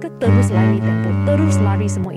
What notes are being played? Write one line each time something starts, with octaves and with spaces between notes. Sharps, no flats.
G2
A2
A2
G2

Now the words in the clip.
ke terus lari tempo. Terus lari semua